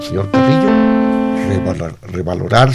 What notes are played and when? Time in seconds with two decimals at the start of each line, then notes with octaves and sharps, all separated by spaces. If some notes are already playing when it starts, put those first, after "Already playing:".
Already playing: D4
0.34 C4
0.67 A3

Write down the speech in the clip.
señor Carrillo, revalorar